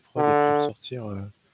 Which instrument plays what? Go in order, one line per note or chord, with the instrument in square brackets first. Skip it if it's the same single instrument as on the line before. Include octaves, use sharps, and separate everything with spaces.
[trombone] D3